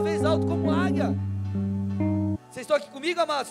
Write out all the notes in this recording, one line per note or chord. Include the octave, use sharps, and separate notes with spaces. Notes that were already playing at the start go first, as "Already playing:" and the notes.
Already playing: G2 G3 G#4
G2 C4
G3 C#4
G2
G3
G2 D#4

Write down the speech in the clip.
vez alto como águia. Vocês estão aqui comigo, amados?